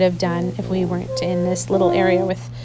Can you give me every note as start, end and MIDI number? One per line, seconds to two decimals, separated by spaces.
0.23 0.49 59
0.59 0.94 34
1.08 1.55 72
1.72 2.26 65